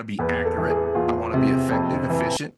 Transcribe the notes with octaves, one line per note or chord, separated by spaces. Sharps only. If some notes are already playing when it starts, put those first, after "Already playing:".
E2 B4
A4
E3
G#4
E2 F4
C3
F2
E3